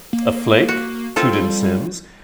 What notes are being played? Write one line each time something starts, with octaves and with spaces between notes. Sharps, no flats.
A#3
F#4
C4 F4 A4
G3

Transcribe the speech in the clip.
a flake, two dim sims,